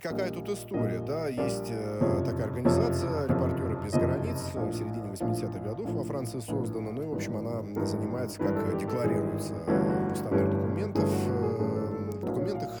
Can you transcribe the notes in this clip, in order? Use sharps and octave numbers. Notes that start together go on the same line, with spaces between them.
A#1 A#2 G3 D#5
A#1 A#2 G3 D#5
A#1 A#2 G3 D5
F#1 F2 C3 F3 C#5
F#1 F2 C3 F3 C#5
F#1 F2 C3 F3
F#1 F2 C3 F3 D#5
A#1 A2 F3
A#1 A2 F3 F5
A#1 A2 F3
A#1 A2 F3 B4
G#1 G2 E3
G#1 G2 E3 A#4
G#1 G2 E3 B4
A4
G4
A4
G#1 G2 E3 G#4
G1 G2 E3 A3 C#4 F#4
F#4
G1 G2 E3 A3 C#4 G4
G1 G2 E3 A3 C#4 G#4
F#4
F#4
G#4
G1 G2 E3 A3 C#4 G#4
A4
A4
G#4
A#1 A2 F#3 B4
C#5
F5